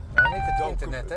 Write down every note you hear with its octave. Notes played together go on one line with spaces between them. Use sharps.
F#6
A#5
G5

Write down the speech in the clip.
Nou, niet het internet, hè?